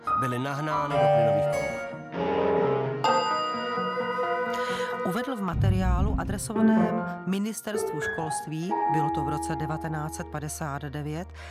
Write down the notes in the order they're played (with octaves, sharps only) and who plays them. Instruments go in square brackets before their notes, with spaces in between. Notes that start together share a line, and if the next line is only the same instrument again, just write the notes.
[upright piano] D#6
B5 D6
[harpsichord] D3 [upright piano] F5 G5
[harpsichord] C#5 B5
[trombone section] C2 E4 G#4 [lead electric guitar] F2 C#4
[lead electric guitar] C3
[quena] B4 [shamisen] C5 A5 [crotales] D#6
[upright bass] G#2 D3
F#3
B1
D3 C4
C4
C3
[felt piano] A3
F3
F6
A4
G#6
G#5
[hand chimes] E4 G#4 G#5 A#5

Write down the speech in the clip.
byly nahnány do plynových komor. Uvedl v materiálu adresovaném Ministerstvu školství, bylo to v roce 1959,